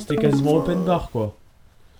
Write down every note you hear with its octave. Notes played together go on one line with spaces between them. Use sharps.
A4
A3
G#3
C#4